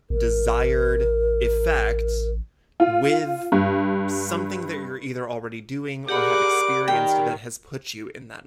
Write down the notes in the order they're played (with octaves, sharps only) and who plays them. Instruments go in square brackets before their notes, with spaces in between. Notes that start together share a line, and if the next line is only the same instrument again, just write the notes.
[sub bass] A1 [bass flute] A#4
[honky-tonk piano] F4
G2
[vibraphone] G4 D5 B5 [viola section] G#4 A#4 F#5 [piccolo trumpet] D6
[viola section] D#3 A#4 [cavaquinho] G5